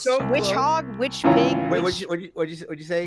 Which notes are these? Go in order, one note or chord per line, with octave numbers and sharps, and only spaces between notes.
C2
G#1 C#2 E3 F4 C#5 A#5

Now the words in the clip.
so Witch hog, witch pig. Wait, witch, what'd you what'd you, what'd you, say?